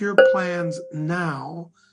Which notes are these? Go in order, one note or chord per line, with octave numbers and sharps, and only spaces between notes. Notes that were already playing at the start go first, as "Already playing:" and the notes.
C5